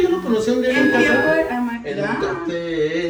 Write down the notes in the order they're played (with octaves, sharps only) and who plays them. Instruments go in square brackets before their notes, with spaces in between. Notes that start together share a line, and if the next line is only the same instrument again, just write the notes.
[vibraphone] F#3
A4
[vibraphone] G4 G#4 B4 [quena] G#6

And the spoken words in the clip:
Yo lo conocí un día en en tiempo casa. de, ama- En ah, un café.